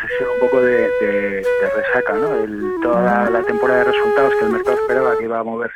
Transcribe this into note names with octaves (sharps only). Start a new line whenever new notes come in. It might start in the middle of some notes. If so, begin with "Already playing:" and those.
B4
B4
C#5
B4
A4
G#4
F#4
E4
F#3
G#3
F#4
G#4
F#4
G#4
A4
G#4
A4